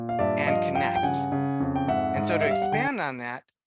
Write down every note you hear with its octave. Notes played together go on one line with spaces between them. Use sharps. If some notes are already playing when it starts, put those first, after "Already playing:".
Already playing: A#2
F5
G2 D5 E5
F3 D#5 F5
G2 F5 G5
G5
C#3 F#5 G#5
C#3
F2
G5
G#2 E5 F#5
G#2
D#5
G3 E5
F5
F#5
D3 G5